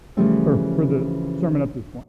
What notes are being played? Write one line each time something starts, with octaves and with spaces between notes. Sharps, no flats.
C#3 E3 F3 G3 A3 C#4